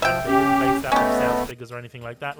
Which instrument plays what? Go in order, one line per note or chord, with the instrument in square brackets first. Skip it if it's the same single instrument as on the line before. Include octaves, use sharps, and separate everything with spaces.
[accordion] F3 [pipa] E5 G5
[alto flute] C#4 [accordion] G4
[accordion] A3 B3 [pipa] C#4 G4 [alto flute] D#5